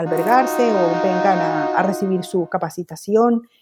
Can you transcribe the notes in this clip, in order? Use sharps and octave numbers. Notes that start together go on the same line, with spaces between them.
D#4 F4 F#4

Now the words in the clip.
albergarse o vengan a, recibir su capacitación